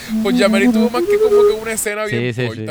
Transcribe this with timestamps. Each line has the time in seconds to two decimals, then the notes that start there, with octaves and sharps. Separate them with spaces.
0.09 A3
0.27 B3
0.44 A3
0.61 B3
0.72 A3
0.96 F4
1.06 G#4
1.19 A4
1.30 G#4